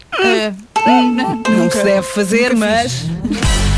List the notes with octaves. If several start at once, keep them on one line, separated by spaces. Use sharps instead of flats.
A4
C5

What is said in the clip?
eh, hum, não, Não nunca. se deve fazer, Nunca mas.